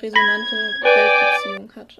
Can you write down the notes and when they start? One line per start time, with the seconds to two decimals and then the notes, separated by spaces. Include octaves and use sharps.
0.16 B5 G#6 A#6 B6
0.85 B4 D5 G5 G#5 D6